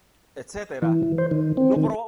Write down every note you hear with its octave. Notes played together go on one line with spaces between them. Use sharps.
E3
E3
C5
D#3
C4
D#3